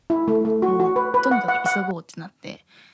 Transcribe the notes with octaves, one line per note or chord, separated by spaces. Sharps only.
E4
A3
A3
F#4
F#4
B4
B4
F#5
F#5
F#5